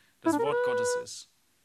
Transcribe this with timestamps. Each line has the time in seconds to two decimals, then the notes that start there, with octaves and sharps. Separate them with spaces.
0.26 E4
0.32 D4
0.39 A#4
0.45 A4
0.51 B4